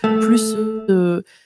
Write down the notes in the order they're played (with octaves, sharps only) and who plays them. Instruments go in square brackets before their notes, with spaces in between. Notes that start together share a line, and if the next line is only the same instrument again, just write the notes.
[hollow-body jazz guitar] A3